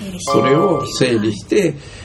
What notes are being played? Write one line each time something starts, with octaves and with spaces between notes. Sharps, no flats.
C#3 C6 D6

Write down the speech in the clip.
それを整理して